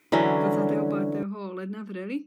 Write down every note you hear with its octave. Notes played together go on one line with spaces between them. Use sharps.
D3 E3 F#3 C#4